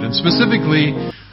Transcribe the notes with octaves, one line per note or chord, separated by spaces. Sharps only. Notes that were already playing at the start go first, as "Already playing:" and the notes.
Already playing: C#3 G3 C#4
C3 D#3 G#3 C4
F3 A#3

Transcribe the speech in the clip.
And specifically,